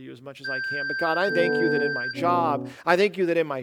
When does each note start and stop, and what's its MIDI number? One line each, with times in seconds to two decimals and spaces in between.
0.44 2.10 91
1.28 1.90 50
1.28 1.90 59
1.28 1.90 69
2.15 2.67 47
2.15 2.67 61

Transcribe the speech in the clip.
you as much as I can. But God, I thank you that in my job, I thank you that in my